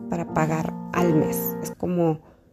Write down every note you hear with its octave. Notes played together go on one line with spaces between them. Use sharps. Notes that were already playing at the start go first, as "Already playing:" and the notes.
Already playing: A#2 G3 A#3
A#2 F3 A#3
A#2 F3 C4 G4 A#4